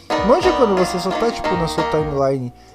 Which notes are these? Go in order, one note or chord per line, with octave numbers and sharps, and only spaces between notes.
B3 D#4 A#4 D5
B3 D#4 A#4 D5
D#3 F#3 A#3 F4
D#3 F#3 A#3 F4
D#3 A#3 D#4 A#4
D#3 A#3 D#4 A#4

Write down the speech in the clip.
Manja quando você só tá, tipo, na sua timeline